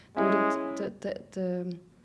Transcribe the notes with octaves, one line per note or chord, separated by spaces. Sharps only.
G#3 C#4 E4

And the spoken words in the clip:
door het te, te, te